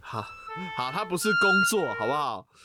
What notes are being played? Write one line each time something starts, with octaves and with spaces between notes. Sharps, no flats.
E6
A4
F6
A#4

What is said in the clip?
好好，它不是工作，好不好？